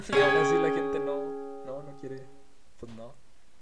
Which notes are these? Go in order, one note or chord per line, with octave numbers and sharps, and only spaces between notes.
C#4 G#4 G5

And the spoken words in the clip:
y aún así la gente no, no, no quiere, pues no.